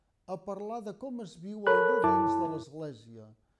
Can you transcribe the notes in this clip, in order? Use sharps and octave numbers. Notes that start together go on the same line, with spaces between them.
A4 A#4 C#5 B5 F#6
F#2 E4 A5 D6